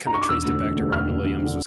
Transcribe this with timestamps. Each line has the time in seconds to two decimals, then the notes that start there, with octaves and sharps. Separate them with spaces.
0.07 A#5
0.14 C#6
0.22 D6
0.29 E1 E6
0.45 D2 D3
0.60 E1
0.76 D2 D3
0.92 E1 F6
1.08 D2 D3
1.24 E1
1.44 D3